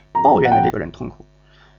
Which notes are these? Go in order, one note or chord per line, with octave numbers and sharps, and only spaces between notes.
A#5
F#5
G5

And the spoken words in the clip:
抱怨的这个人痛苦。